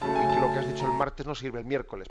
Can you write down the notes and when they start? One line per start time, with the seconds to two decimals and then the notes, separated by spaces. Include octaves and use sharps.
0.01 C#3 F#3 A3 A5
0.16 G#5
0.30 A5
0.80 A#5